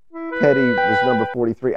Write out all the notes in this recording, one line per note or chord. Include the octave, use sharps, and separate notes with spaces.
E4
B4
G5